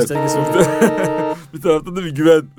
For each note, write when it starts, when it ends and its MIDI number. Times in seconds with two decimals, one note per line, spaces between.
0.15 1.33 63
0.15 1.33 69
0.15 1.33 70